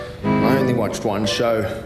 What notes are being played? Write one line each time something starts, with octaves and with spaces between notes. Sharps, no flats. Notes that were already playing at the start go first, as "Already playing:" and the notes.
G#2 D#3 G#3 C4 E4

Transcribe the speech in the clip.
I only watched one show